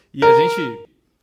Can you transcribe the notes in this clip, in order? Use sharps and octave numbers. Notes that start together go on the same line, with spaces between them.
A#4